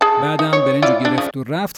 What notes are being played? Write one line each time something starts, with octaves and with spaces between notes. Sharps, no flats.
G#4 A5
D#4
C#5
E4 F4 D5
D4
C#3 F3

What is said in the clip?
بعدم برنج رو گرفت و رفت.